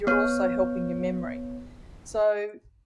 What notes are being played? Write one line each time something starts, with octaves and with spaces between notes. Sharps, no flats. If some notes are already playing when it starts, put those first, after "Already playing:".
B3 C#5